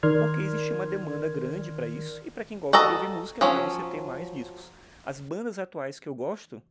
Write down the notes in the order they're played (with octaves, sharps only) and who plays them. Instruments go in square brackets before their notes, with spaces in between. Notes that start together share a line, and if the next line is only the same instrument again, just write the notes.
[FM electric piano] D#3 A#4 D5 C6 F6 G#6
[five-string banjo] F#4 A4 D#5 A#5
F3 F#3 C#4